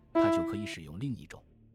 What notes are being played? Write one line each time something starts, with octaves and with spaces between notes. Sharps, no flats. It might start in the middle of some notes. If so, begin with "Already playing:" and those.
E4